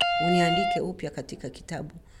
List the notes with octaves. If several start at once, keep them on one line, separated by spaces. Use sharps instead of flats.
F5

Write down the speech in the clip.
uniandike upya katika kitabu